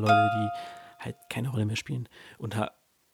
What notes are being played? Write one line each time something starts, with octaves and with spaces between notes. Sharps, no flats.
F5 D#6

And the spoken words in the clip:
Leute, die halt keine Rolle mehr spielen. Unter,